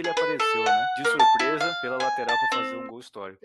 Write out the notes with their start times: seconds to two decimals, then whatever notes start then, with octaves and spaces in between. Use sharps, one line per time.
0.04 G#4
0.17 B4
0.40 A4
0.66 F#5
1.05 A#3
1.20 A5
1.39 E4
1.60 F5
2.00 G#5
2.29 A5
2.52 C4